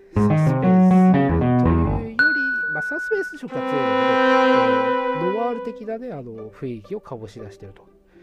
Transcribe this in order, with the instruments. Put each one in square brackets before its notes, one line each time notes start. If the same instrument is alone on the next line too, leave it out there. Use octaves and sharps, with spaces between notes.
[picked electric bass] G#2
D#3
C3
F#3
F#3
C#3
E2
B2
E2
G1
[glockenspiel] F#6
[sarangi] C4 [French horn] B4